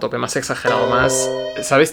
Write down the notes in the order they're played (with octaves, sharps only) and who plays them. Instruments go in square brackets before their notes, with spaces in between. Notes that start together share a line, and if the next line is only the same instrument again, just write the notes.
[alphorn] C3 [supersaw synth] B4 [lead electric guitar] D#5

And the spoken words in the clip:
tope, más exagerado, más ¿Sabes?